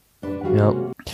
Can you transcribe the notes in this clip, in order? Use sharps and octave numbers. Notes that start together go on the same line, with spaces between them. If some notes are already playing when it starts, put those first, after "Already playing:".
G2 D4 B4
G3 A3 F#4 G#4 A#4 F5
C3 G#3 A#3 C#4 F#4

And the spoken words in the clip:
Ja.